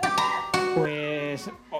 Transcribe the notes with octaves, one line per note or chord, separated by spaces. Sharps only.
G4
A#5
F#4